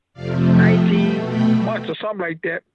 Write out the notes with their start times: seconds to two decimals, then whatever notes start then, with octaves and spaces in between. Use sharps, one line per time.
0.13 F2 C3 F3 A3 D5 F5
0.51 E5 G5
0.90 B2 A3 G5 B5
1.28 G5 B5